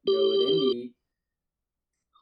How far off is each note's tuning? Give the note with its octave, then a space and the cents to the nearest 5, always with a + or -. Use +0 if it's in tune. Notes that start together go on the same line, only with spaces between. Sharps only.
G4 +0